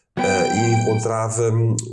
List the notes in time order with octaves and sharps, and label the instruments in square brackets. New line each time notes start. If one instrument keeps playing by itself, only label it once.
[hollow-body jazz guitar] F#3 B3 B4 [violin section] G5 D7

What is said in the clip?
uh, e encontrava hum,